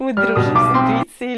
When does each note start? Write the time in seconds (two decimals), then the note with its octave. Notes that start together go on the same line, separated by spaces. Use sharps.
0.17 G3 F6
0.36 B2 D#6
0.55 B1 D6
0.74 C4 C6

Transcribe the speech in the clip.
мы дружим с интуицией